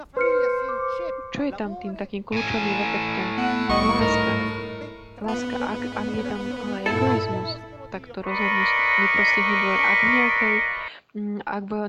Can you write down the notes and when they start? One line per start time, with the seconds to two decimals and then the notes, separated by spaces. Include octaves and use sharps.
0.17 B4 C5 F6 C#7
0.69 D6
2.32 A2 G#5
3.38 B3 F#5
3.69 C2 G3 D#5 C#6
4.01 G#2 A#4
5.28 G#2 B3
6.86 G2 A#2 E4 A4
8.25 A#4 B4 D5 D#5 C#6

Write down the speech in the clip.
Čo je tam tým takým kľúčovým efektom? Láska. Láska. Ak, ak je tam ale egoizmus, tak to rozhodne neprostrední dôver. Ak v nejakej, mm, ak v